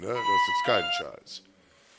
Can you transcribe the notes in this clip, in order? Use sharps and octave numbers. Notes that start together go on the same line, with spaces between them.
B5
F5